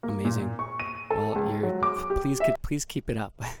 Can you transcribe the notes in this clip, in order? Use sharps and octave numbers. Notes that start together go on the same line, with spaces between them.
A#3
A#2
C#6
D#7
A4
C#2
F#3
D6
G4
E5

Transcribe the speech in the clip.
Amazing. Well, you're please could please keep it up.